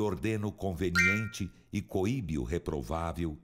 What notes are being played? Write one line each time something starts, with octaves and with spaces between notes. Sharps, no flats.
F6 G6 A#6 C7 D7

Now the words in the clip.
ordena o conveniente e coíbe o reprovável